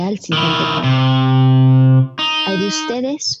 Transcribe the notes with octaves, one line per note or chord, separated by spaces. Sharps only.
D#3 E4
C3
D#4